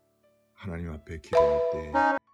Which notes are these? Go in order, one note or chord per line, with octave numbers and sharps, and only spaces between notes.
B4 E5 B5
C#4 D#4